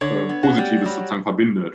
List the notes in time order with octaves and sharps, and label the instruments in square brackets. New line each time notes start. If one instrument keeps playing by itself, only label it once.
[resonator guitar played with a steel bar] D3 [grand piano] C#5
[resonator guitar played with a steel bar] B3
[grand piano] F#4
[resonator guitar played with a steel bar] G3
[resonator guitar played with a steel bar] F#3 [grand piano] G3